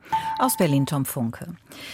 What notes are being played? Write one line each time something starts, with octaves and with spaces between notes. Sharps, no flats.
A5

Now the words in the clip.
Aus Berlin Tom Funke.